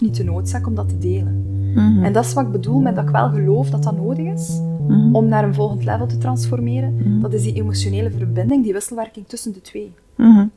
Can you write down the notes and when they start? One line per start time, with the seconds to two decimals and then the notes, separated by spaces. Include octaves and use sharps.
0.08 A#2
0.24 F#2
0.80 G2
0.84 F#2
0.99 G2
1.45 G2
2.06 B2
2.67 D3
2.82 F#3
2.97 D3
3.12 C#3
3.28 D3
3.58 C#3
3.73 D3
3.88 E3
4.49 E3
4.79 D3
5.10 C#3
5.71 B2
5.81 A#2
5.91 G2
6.01 A#2
6.62 A#2
7.22 B2
7.37 A#2
7.53 G2
8.14 A#2